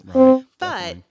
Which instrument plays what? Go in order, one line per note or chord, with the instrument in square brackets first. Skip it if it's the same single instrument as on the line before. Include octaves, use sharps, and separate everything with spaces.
[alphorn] C4